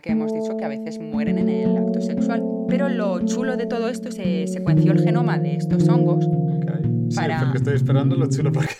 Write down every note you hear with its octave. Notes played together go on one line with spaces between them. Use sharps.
A3
A3
F#3
A3
F#3 A#3
A3 C4
F#3 A#3
A3
F#3
D#3
F3
F3
D#3
C#3
A#2
C3
A#2
C3
C#3
D#3